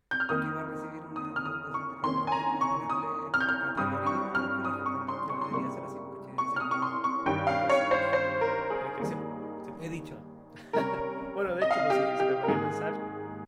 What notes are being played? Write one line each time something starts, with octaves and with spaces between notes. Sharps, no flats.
G6
F6
F2 D#3 A#3 D#4 D#6
D#6
F6
D#6
C#6
F2 D#3 A#3 C#4 C6
G#5
A#5
C#6
D#6
F6
G6
F6
G2 G3 C4 D#6
C#6
F6
D#6
C#6
C6
C#6
C6
C#2 C3 G3 A#3 C#6
C#6
F6
D#6
C#6
C6
C#6
G2 D#3 G3 C#4 G5
F5
C#5
C5
C5
A#4
G#4
D#2 D#3 G3 A#3 D#4
C3 G3 C#4 A#4
D#5
F5
D#5
G4
G4
A#4
G#2 D#3 A#3 D#4 G#4